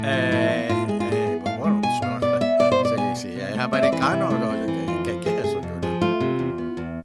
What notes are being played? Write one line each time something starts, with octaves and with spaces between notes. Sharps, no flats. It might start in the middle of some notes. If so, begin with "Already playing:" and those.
Already playing: A2
F3
A2 E4
B3
A2 F4
G#3 G#4
F4
A2 G#4
B3
A2 F5
G#3
B2 G#5
B2 F5
B3 D5
B3 E5
B2 D5
C5
B2
D5
B3 G#5
B3
C3
A3
C4 E5
D5
E3 B4
E4
C3
A3
C4
E3
F2 F4
F3
A3 G#4
C3 G#4
F2
F3 G#4
A3 F4
C3
E2
B3
E2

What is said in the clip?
Eh, eh, bueno, suena. Sí, sí, es americano. oye, ¿Qué, qué, qué es eso, Junior?